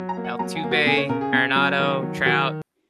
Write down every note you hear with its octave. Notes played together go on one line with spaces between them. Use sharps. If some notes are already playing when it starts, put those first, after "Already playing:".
Already playing: F#3
A#5
A#3
F#5
F#3 A#5
G#5
A#3
F#4
C#3 G#4
C#5
C#3 A#4
G#4
C#3
F#3
D#3
F#3
D#3 F#4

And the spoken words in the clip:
Altuve, Arenado, Trout,